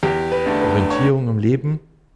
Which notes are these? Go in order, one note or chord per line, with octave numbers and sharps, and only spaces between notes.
E2 G4
B4
D3 A3 D4
B4
C#5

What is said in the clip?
Orientierung im Leben,